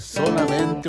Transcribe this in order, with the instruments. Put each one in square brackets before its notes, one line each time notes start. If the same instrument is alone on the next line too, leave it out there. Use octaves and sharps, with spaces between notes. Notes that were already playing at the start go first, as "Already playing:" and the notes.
[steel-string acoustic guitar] G3
[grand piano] D3 [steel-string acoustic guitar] A3
[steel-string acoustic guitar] D4
[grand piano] A3
[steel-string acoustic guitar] G4
[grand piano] D3 [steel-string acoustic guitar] E4